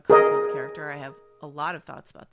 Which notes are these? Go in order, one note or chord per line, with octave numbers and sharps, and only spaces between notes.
G#4 A#4 D#5